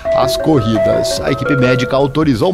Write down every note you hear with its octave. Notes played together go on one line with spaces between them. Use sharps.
E5
F#4
C#5
A#4
E5
F#4
C#5
A#4
B4
B4